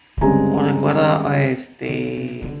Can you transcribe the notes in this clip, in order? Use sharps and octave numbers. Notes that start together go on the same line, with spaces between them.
G2 C#3 G#3 C4 G#5 A#5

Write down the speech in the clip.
o recuerdo este,